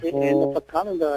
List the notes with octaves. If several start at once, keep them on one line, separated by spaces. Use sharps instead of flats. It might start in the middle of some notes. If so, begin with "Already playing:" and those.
C#3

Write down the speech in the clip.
the end of a calendar.